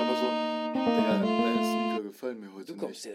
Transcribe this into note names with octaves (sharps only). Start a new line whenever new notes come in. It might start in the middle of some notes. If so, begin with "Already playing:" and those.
Already playing: A#3 D#4
C4 D#4
A#3
A3
G3
A3 F4
A#3
A3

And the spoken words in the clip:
aber so, Digga, deine Sneaker gefallen mir heute Du kommst nicht.